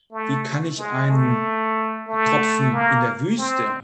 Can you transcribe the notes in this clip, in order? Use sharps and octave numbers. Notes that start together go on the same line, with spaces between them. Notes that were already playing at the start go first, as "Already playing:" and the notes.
A3
G#3
A3
A3
A#3
C4